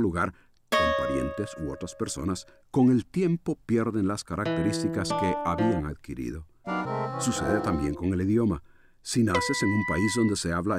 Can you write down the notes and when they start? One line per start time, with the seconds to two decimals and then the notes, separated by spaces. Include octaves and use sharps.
0.72 C#5 D#5
4.45 E3
5.10 D4
5.58 F3
6.67 F#3 G3 B3 D4 D#4 A#4 D5 F5
6.85 C3 G#3 A3 C4 A#4
7.10 E3 C#4
7.29 G#2 E3
7.45 E4 F4 C5
9.35 B4 B5